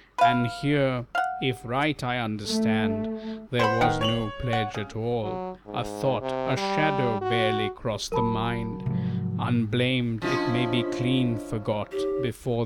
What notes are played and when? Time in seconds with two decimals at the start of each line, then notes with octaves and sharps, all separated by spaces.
0.18 B4 F5
1.15 F5 F#5
2.46 A3
3.59 B3 C5 F#5 B5
3.81 D#3 B3 F#5 G5
4.01 C#5 F7 F#7
4.53 F#5
4.74 C#3
5.23 F#3
5.66 G#2
6.22 C3
6.57 G3
7.21 F#4
8.12 D#1 F#3 A#4 A5 B5
8.86 G#2 C3 F3
10.22 F3 C#4 D4 E4 F4 D#5
11.92 D#4 G4 C#5